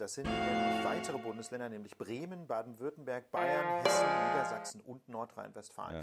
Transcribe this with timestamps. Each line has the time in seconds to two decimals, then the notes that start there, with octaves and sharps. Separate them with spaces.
0.24 F2 A2 A3 F#4 F5
3.36 F3
3.85 F3 G#3 D5